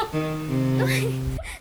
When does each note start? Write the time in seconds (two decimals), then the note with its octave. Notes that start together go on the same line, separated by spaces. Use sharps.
0.13 D#3
0.48 C3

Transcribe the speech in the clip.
对 对，